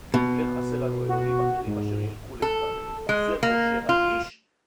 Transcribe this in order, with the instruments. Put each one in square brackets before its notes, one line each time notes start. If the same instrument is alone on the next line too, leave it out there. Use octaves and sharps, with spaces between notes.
[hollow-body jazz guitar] B2
[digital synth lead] F#4
G#2
[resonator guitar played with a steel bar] A4
G#3
A#3
F4